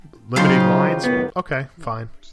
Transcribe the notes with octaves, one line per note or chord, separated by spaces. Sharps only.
C#3 F3 F#3 D#4 F4 G4 A5 C6
F#2 A2 D#3 B3